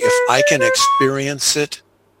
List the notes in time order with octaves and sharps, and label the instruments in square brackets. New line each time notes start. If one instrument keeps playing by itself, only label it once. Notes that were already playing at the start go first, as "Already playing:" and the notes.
[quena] B4
D5
C5
C#6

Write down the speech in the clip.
If I can experience it